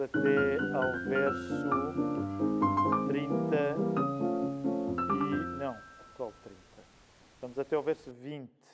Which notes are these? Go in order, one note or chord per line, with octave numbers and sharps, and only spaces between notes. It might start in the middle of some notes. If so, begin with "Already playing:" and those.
C3 D#3 G#3 C#4 F#6
F#6
F2 F6
D3 G3 B3 F#6
F2 F#6
G6
D3 G3 B3
F6
F2 E6
C#3 F3 A#3 D4
F2 D6
C#3 F3 A#3 D4
G2
D#3 G#3 C4 D#4
G2 C6
C6
D#3 G#3 C4 D#4
D6
C#3
E3 G3 A#3
C#3
E3 G3 A#3
C#3 D#6
F3 A3 C#4 F4
C#3
F3 A3 C#4 F4
F2
E6
D3 G3 D6
D6
F2 G6